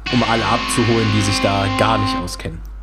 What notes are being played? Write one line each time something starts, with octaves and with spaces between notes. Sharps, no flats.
C4 F#4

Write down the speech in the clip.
um alle abzuholen, die sich da gar nicht auskennen.